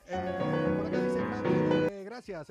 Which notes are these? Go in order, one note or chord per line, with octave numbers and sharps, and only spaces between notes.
F#2 F#5
C#5
D#3 B3 C#5
B4
F#2
F#3 B3
G#2
D#3 F#3 B3
B4